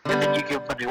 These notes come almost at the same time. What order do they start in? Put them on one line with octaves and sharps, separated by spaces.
D3 G3 B3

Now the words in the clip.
and then you give him a new